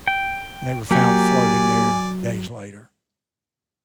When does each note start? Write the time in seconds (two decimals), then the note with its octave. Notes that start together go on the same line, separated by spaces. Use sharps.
0.07 G5
0.91 F#3 A#3 G4 D5 G#5